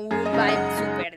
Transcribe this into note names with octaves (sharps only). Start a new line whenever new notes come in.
F#2 G#4
D#5
C#3 G#3 D#4
F#5
D#5
F#2 F#5
C#3 G#3 D#4